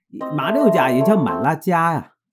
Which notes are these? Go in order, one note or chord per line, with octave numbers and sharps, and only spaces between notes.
C4 D#5
E5
A3
D#5
F4
D5
A3 C#5
C4